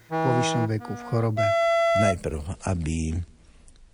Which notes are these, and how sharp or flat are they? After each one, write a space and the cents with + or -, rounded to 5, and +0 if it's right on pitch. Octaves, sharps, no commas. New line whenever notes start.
E3 -35
B3 -45
E5 +35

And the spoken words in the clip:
vo vyššom veku v chorobe? Najprv, aby e,